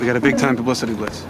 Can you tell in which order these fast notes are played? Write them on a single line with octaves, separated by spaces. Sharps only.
D4 A#3 C#5 B3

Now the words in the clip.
We got a big time publicity blitz.